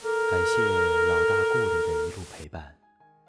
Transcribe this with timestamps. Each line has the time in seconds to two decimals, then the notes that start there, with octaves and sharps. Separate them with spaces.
0.03 A4 A#4